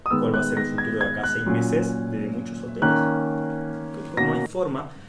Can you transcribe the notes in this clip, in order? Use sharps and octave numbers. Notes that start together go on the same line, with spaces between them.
D#6
D#3 G#3 B3 E6
F#6
A#6
G#6
G#6
F#6
A#2 F#3 C#4
D#3 A#3 C#4 F#6
B2 A#3 C#4 A#6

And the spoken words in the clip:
cuál va a ser el futuro de acá seis meses de muchos hoteles. Que no hay forma